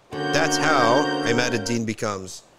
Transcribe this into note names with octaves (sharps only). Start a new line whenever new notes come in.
D3 A#3 C#4 F#4 A#4 C5 A#5 G6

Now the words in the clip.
That's how Imad ad-Din becomes